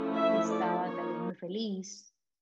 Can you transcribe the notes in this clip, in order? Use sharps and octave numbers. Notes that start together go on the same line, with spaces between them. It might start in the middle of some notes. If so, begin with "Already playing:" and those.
Already playing: F3 A3 C#4 E4
E5
D5
F3 A#3 D#4 C#5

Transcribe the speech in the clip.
estaba tal vez muy feliz,